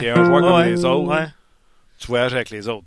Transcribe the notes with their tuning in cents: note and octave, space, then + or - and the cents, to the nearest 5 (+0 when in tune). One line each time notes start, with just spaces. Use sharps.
F3 -5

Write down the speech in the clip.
Tu es un joueur Ouais, comme ouais. les autres, tu voyages avec les autres.